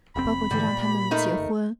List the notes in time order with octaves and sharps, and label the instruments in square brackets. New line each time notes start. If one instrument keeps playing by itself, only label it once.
[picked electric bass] F1 F2 C4 [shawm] B5
[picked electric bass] G#2 D3 E3 [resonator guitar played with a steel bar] G3
[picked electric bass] A#2
[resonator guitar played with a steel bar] A3 D#4 A#4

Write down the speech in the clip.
包括就让他们结婚。